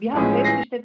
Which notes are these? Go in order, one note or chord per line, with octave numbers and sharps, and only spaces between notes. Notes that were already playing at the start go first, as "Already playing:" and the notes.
A1 A2 F3 G#3 C#4
E3 A#6 C7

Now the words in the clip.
wir haben festgestellt,